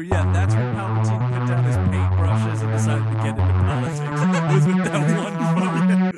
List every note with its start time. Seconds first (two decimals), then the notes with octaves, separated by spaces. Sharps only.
0.12 F#2
0.48 A2
0.60 B2
0.72 A2
1.20 B2
1.56 B2
1.75 F#2
1.93 F#2
2.11 F#2
2.30 A2
3.38 F#2
3.70 D3
3.75 B2
3.86 E3
3.93 D3
4.12 D3
4.24 F#3
4.35 E3
4.47 D3
4.66 F#3
4.84 E3
4.96 D3
5.07 E3
5.57 F#3
5.69 E3
5.82 F#3